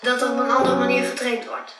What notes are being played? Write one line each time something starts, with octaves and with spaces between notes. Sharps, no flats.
C#4
F#3 G4 G5